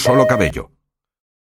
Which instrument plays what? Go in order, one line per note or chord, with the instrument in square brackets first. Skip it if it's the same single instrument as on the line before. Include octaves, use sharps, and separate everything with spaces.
[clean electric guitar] D#5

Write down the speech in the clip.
solo cabello.